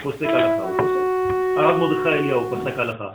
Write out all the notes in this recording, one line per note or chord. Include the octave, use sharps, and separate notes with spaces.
E4
F#4